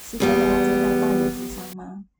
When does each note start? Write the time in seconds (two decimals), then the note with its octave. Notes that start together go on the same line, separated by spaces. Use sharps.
0.20 E2 G3 B3